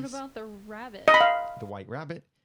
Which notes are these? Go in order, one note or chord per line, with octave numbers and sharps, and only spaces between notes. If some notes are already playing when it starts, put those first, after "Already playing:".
D#5
B5
F5